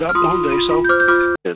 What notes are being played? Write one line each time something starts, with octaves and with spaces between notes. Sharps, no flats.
F6
F4 C6 D#6
F4
F4
F4
G6
C5 D6 F6
G6
F4 D6 F6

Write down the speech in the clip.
that Monday, so uh,